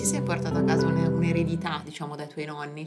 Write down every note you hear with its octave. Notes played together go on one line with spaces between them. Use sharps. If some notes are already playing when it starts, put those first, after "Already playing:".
Already playing: F2 C3 G3 B4
F2 C3 G3 A4
B4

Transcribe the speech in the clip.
ti sei portato a casa un'eredità, diciamo, dai tuoi nonni?